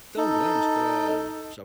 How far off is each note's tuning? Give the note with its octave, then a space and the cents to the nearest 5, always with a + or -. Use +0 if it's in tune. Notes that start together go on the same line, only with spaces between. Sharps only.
D#4 +10 A4 +10